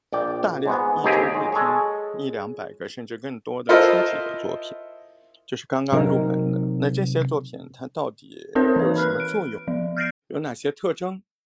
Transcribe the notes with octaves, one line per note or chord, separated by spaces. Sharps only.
A#1 D5 G5
G#2 G#3 B3
G#1 D#2 C4 G4 G#4 A#5
F#3 G#3
G#3 A4 C#5
E4 F4 A4 A#4 C5 D#5
C3 F#3 D#4 A#4 F5
C4 D#4 F#4 A#4 C#5
E3 B4
B5 F6 F#6
D7
F3
F6 G6 A6 A#6 C7 D7